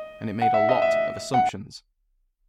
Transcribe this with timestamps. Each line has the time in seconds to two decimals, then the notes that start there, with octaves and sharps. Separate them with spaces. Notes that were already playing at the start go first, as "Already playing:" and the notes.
Already playing: D#5
0.41 F#5
0.54 E5
0.69 D#5
0.82 E5
1.34 F#5